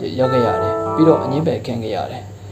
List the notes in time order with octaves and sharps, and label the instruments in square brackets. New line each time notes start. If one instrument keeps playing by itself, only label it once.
[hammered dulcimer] A4
E3
G3
F#3